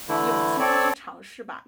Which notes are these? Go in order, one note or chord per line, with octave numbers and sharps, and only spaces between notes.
D3 E3 A3 E4
C4 A4 C#5 D5